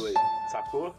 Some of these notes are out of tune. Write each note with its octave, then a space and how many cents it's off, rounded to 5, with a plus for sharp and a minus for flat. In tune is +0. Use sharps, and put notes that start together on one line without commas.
A5 -10